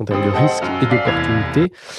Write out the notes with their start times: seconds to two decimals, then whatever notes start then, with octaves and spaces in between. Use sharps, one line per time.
0.11 G#1 G3 C4 D#6
0.33 A4 C5 D#5 F#5 G5
0.61 F#2 F#4 F6
0.90 D5 F5 B6 C7
1.05 F1 E2 G#6 F7